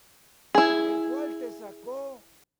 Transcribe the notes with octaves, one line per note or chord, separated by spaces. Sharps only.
E4 G#4